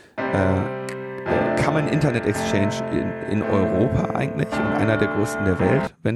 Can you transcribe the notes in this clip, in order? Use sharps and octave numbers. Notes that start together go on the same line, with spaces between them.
C3 G3 C4
F2 C3 F3 A3 D4
F2 C3 A3
A2 A3 C4
D2 C3 A3 D4
C2 C3 A3 C4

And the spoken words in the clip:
äh, äh, Common Internet Exchange in, in Europa eigentlich und einer der größten der Welt, wenn